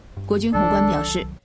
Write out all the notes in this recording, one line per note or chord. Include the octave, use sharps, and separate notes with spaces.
G2
C2 D#3 F#3 D4 A4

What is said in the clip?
国军宏观表示，